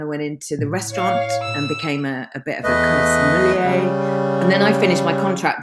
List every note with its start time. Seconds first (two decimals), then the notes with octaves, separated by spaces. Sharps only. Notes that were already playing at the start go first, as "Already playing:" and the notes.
0.59 A2
0.91 C#5 F5
1.42 E6
2.64 E2 A3 B4 D#5
3.64 C#3 G3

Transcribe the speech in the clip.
I went into the restaurant and became a, a bit of a kind of sommelier. And then I finished my contract,